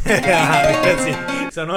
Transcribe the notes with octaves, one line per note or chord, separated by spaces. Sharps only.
C4
D#3 F5
G#5
C#4 G5
F3 F5
D#5
D#4 C#5
C#3 C5
C4
F3
C#4